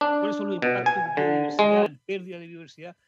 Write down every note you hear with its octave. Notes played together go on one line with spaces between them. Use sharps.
D4
B2
G#5
D3
G#3